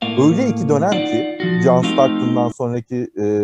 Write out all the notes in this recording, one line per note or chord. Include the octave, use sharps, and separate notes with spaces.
A2 A#3 F5
D#4 F4 D5 F#5
F3 F4 F#4
A3 C4 D#4 F4 G4 F5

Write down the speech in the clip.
öyle iki dönem ki John Stockton'dan sonraki e,